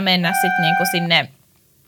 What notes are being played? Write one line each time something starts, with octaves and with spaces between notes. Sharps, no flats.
F#5 G5